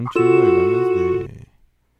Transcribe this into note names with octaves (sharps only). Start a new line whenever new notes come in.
F4 F#4 A4 E7